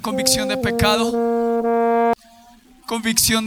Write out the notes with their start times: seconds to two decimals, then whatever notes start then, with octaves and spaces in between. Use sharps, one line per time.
0.11 C4
0.62 A#3
1.12 A#3
1.62 A#3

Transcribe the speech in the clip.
convicción de pecado? Convicción